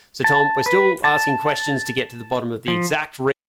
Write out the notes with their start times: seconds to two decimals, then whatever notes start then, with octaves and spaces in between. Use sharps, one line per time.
0.24 A5
0.66 B4
1.04 A5
2.68 F3